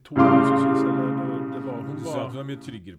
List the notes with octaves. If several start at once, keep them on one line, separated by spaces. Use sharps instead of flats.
A2 C#3 G3 F5 C6 D6